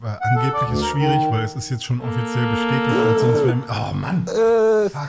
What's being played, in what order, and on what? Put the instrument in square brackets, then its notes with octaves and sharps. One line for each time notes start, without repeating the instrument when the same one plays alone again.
[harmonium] F#5
A4
D5
D2
A#4
D#3
[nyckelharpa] A#3 A4